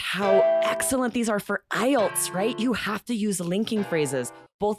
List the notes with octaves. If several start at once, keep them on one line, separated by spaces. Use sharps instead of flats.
E3 A3 E4 G4
D3 F3 A3
C3 E3 A#3 D4